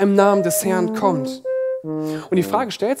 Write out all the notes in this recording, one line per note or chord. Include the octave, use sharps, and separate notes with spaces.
D#5
A3
C4
C5
D#3
G2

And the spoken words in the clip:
im Namen des Herrn kommt. Und die Frage stellt